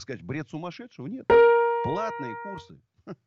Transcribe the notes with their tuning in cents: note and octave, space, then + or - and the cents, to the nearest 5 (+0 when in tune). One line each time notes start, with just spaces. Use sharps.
A#4 +10